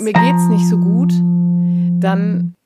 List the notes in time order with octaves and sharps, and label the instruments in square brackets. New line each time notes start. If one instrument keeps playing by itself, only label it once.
[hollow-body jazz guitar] F3 A#5